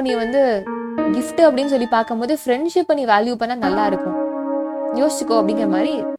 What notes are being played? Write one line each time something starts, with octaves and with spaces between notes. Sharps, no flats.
A4
A#3
D#4
A5
C#4 D#4